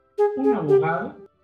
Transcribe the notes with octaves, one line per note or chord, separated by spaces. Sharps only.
G#4
G#4
G4